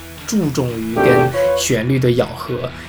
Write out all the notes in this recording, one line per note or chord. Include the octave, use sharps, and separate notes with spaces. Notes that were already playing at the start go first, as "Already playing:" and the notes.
G#1 E2 A3 D4 G4
F4 B4 C#5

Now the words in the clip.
注重于跟旋律的咬合，